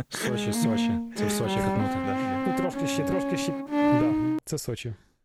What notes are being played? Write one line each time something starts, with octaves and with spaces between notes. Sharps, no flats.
G#3
A#3
G#3
G3
C4
C#4
D4
D#4